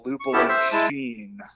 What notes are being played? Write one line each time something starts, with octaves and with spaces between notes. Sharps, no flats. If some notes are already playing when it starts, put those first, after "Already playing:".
C#6
B3 C#4 E4 G4 A4 A5
C5 E5
G#3 E4 A5